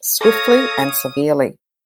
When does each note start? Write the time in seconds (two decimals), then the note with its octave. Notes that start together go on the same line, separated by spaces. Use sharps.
0.21 A4 C#5 F5 D#6 A#6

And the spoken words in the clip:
swiftly and severely.